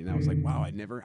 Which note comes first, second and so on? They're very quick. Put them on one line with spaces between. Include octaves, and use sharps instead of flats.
F2 D#3 B2 D3